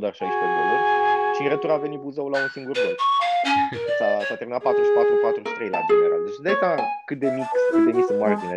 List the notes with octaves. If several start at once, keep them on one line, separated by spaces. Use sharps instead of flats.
F#4 G#4 G#5
F#6
B4
C#6
F5
C#4
A#4
D5
C#5
G#4
A#4
A5
G#4
C#5
G#5
E5
A5
B4
E4
F#4
B4
G#3
A5